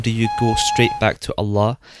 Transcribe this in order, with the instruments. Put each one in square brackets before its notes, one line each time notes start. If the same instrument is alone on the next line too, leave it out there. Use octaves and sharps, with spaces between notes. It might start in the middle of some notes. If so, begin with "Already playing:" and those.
[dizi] G#5